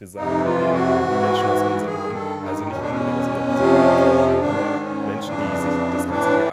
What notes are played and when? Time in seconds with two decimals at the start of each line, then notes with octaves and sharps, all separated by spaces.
0.16 F2 C3 E3 D#4
0.45 F4
0.73 F#4
1.01 G#2 E3
1.86 G2 D#3 G#4
2.14 A4
2.42 D#4
2.70 E2 B2 C#4
2.80 D4
2.91 C#4
3.55 F2 C3 F3
4.40 G#2 D#3 D4
4.82 C#4
5.25 F2 C#3 E3 D4
6.09 A2 E3 D4